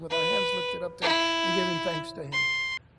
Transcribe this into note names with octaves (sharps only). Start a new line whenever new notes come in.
B4
E4
C6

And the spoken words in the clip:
with our hands lifted up to Him and giving thanks to Him.